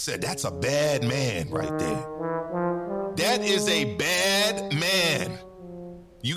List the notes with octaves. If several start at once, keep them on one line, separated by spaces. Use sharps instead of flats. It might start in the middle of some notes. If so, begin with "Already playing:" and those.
C#3
C#3
D3
D#3
E3
F3
G3
G#3
G3
F#3
F3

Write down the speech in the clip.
said, that's a bad man right there. That is a bad man. You